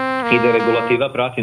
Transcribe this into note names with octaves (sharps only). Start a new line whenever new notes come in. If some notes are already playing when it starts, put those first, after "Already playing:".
Already playing: C4
A#3
A#3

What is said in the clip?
i da regulativa prati